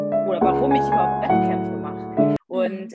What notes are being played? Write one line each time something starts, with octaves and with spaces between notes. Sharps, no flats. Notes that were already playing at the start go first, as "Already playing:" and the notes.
Already playing: D3 G#3 D5
E5
C#2 C#3 G#3 F#5
G#5
G#5
F#5
A2 F#3 F#5
D3 G#3 E5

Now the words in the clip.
oder warum ich überhaupt Wettkämpfe mache. Und mhm.